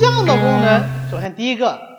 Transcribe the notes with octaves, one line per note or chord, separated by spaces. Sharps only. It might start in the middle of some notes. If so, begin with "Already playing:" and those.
Already playing: C3
G#3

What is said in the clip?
降的功能，首先第一个，